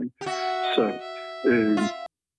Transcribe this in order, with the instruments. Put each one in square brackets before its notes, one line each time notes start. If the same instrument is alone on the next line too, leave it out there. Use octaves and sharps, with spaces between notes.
[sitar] G4
[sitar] F#4 [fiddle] E5
[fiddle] D#5
E5
[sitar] F4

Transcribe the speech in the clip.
Ikke? Så, øh,